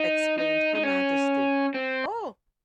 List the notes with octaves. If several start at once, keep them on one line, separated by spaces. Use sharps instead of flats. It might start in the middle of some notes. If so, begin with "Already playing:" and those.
Already playing: D#4
D#4
D#4
C#4
C4